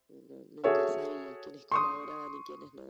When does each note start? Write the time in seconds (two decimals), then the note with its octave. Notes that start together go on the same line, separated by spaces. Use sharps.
0.64 F#4 G#4 A4 C#5 E5
1.72 C6 C#6 D#6